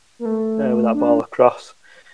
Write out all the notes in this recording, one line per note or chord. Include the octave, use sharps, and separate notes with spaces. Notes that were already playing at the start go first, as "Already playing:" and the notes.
A#3
A3
D4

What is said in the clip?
uh, with that ball across